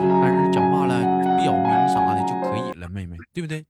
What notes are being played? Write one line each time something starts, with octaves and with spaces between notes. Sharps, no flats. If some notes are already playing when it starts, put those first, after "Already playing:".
Already playing: F#2 C#3 F#3 G#5
A#5
A#5
G#5
F#5
F#5
F5
G#5
F#5
G#5
A#5
C5